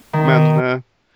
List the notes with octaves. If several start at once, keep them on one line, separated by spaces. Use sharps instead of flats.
D#3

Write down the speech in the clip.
Men eh,